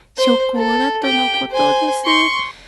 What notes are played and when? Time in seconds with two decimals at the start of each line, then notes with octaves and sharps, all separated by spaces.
0.17 C5
0.55 A4
1.03 G4 G5
1.51 C5 G#5
2.04 C6 C#6